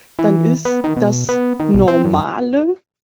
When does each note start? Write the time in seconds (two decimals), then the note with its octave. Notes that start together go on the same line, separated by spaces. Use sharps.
0.19 E3
0.65 B3
0.84 D#3
0.97 B2
1.29 B3
1.60 D#3
1.74 B1
1.88 C4
2.05 F#2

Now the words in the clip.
dann ist das Normale,